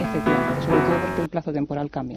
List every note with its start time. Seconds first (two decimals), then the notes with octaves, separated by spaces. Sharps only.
0.04 A2
0.26 E3 B3 F#4
0.47 F#1
0.69 F#2 E3 B3 F#4
0.91 F#2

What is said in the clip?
Efectivamente, sobre todo porque el plazo temporal cambia.